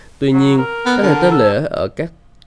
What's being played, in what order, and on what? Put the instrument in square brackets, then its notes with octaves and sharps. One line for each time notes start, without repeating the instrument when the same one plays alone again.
[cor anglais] F#3
A#4
[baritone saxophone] B3
D3
[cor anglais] A4